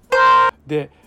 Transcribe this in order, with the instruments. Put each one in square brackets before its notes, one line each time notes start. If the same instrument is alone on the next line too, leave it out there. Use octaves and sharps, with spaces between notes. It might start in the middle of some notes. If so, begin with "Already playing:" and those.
[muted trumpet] A#4 [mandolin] C5